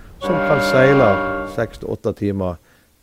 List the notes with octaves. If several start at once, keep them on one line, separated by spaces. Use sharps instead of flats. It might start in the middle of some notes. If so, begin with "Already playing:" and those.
G2 D#3 G3 C#5 F5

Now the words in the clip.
som kan seile seks til åtte timer